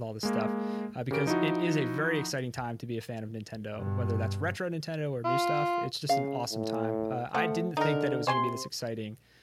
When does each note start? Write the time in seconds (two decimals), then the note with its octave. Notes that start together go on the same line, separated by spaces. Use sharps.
0.23 G#3 A#3
1.11 C#3 G4 A#4 D7
1.26 F3 D#4 E4 F#4
3.75 G2 B2
5.25 F4
6.09 C#3 F5
6.52 A2
7.35 F3 A3 F#5
7.77 D3 D#4 A#4
8.27 C3 C5 G#5 C6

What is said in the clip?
all this stuff. Uh, because it is a very exciting time to be a fan of Nintendo, whether that's retro Nintendo or new stuff. It's just an awesome time. I didn't think that it was going to be this exciting,